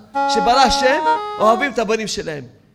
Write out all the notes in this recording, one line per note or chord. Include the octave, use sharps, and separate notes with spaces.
C#4
C#4
D#4
A#4
G#4
F#4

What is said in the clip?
שברא השם, אוהבים את הבנים שלהם.